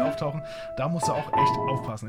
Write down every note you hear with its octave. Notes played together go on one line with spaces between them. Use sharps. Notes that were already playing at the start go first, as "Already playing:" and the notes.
Already playing: E5
A5
A5
B5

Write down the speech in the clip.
mhm. auftauchen. Da musst du auch echt aufpassen.